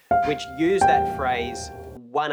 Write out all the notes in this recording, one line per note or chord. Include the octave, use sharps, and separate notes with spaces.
F5
G5